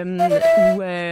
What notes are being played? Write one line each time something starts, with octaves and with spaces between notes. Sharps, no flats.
F5
D5
E5